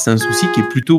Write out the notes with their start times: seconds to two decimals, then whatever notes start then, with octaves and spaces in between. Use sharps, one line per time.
0.21 F4 G#4 G#6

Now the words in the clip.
c'est un souci qui est plutôt